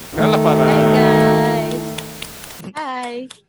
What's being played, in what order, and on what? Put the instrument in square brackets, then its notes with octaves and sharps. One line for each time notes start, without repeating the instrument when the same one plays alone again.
[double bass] D#3 A3